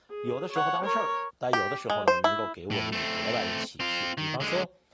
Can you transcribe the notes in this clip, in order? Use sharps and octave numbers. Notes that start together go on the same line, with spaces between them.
G#4
C#5 F#5
A#4 C#5
G4
G#3
C5
E4
A2
A3 C4
C4 F4
D#3
D3 G#3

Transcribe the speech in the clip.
有的时候耽误事儿，但有的时候呢，能够给我们以格外的启示。比方说，